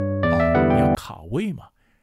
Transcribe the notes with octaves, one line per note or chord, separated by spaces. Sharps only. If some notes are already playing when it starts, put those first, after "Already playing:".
Already playing: G2 C#5
E2 D5
E5
D3 G3 B3 E4 F#5
G5